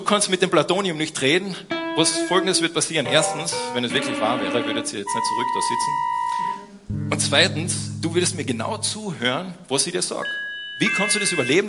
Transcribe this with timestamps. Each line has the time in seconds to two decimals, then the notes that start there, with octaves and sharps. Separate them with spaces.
1.71 E4
3.05 D#3 G3 B3 C5
3.52 B3 A#4
3.91 C#4 D4
5.07 A#5 B5
6.90 G#2 D3
10.22 G#6 F#7
10.86 D6 G6 C7 D7 E7